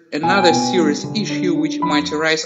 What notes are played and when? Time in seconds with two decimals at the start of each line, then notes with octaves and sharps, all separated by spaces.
0.23 B2 G#5
0.33 G5
0.42 G#5
0.50 B2
0.77 G3
1.04 D3
1.29 D4
1.55 D4
1.82 F2 B5